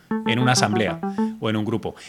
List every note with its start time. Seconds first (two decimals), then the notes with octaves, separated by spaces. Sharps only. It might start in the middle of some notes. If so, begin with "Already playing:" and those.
0.11 A3
0.26 A3
0.41 A3
0.57 G3
0.73 F#3
0.88 E3
1.03 G3
1.18 A3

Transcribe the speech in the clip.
en una asamblea o en un grupo.